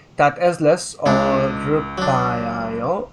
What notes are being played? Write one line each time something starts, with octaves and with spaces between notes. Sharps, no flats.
C#2 G#3 D4
F#3 D4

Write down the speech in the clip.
Tehát ez lesz a röppályája